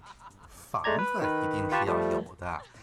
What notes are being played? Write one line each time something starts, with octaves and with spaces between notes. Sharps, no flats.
G#3 A3 D5 A#5 G#6
B4
D#3 B4
F4 G4 B4 A5 C#6
F3 G3 A3